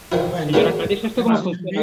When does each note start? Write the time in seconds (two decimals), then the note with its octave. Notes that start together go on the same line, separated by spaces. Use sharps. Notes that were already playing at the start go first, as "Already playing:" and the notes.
0.12 D#3 F3 E4
0.53 E3 F#3 G#3 A#3 D4